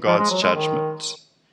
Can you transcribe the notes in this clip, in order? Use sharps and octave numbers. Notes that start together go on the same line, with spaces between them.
F3
G#3
F#3
G#3
D#3